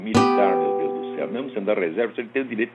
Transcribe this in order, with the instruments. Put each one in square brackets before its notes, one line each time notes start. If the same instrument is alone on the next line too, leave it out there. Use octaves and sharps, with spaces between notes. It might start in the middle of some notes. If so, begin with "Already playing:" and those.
[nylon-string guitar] B3 G4